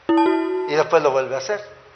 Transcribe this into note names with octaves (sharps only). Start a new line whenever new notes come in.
E4
A5
F#4